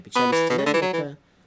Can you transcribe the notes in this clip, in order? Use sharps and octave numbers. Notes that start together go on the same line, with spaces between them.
B3
E3
B2
C#3
D3
E3
F#3
E3